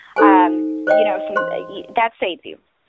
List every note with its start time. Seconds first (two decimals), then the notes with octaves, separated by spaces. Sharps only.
0.16 D#4 A4 C5 G#5
0.87 C5 C#5 D#5 G5
1.36 C5 C6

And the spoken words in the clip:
um, you know, some that saves you